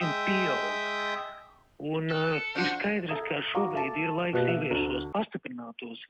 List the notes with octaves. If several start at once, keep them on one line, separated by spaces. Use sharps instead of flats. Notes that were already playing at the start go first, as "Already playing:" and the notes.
G#3 E5 G5 D#6
A4 F#6
C#7
F3 D4 F#4 F#5 G6
A4 E5 A#5 D#6 G#6
F#4 F5 A#5 C#6 D6
A4 E5 A5
B2 A#3 G4 B4 A5 F#6
E5
D2 D3 F#4 A4 A#5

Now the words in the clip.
šim pieauga. Un, uh, ir skaidrs, ka šobrīd ir laiks ieviest šos pastiprinātos